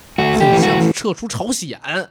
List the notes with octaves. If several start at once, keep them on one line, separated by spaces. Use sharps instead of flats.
A3 F#4
G4
E3
F#4